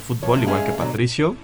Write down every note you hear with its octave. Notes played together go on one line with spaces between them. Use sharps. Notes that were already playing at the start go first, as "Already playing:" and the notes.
F3 C#5
C3 F3 A3
G#3 C#4 G#4 E5 F5
G#2 B2 D3 F3 F#3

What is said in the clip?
fútbol, igual que Patricio.